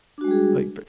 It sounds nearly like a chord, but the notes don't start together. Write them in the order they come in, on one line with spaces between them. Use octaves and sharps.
D4 F#4 G#3 G3 G#4